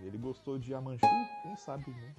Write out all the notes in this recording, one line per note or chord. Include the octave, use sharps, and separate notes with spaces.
G#5